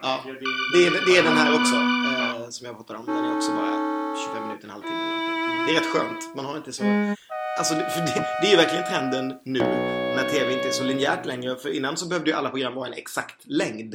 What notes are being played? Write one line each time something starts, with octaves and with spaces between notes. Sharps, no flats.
D6 F#6
B3
C#4 D#4 A4
E4
G#3
D#5 F#5
B1 C#5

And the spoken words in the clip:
Ja. Det, Det är, inte det är den här också. Eh, Ja. Som jag pratade om. Den är också bara 25 minuter, en halvtimme eller någonting. Mm. Det är rätt skönt. Man har inte så... Alltså, det, för det, det är ju verkligen trenden nu när TV inte är så linjärt längre. För innan så behövde ju alla program vara en exakt längd.